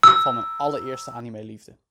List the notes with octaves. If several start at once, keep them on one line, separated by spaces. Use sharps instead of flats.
E6